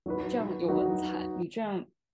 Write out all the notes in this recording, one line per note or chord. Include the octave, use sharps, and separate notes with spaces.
F#3 D#4 F#4 B4
F#3 D#4 F#4 B4